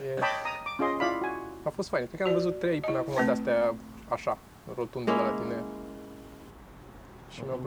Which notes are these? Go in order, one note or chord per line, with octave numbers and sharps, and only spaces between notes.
C#5 D#5 G5 A5 B5 D6
A#5 D#6
D6
C#4 F4 G#4 D#5 C6
E4 F4 D5 F5 B5
F#4 G#5
F#4 D5
E4 D#5
A3 C4 B4
G#3 A#3 C#4 E4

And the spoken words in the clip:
e... A fost fain. Cred că am văzut trei până acum de-astea așa, rotunde de la tine. Și mi-au Da.